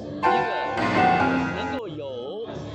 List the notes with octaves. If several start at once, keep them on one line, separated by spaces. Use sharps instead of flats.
F#4 B4 F5 G5 A5 C6
B1 G#2
F#1 B1 F3 G4 F#5 E7
F2 G#5 F6